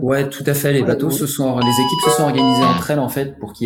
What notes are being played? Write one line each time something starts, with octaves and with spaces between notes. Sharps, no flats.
G#5 B5
G4 A#4 D5 F#5
F5 B5
F2 C#6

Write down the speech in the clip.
Ouais, tout à fait. Les bateaux se sont, les équipes se sont organisées entre elles en fait pour qu'il